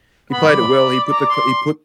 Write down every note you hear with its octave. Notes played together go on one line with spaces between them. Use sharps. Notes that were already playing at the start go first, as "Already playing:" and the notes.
B3 B5
D5
A#5
C6